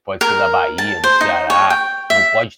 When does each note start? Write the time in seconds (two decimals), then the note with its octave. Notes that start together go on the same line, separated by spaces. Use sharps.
0.21 A#4
0.78 A5
1.04 C5
1.21 D#4
1.50 C#5
1.70 G5
2.10 E5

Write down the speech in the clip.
pode ser da Bahia, do Ceará, não pode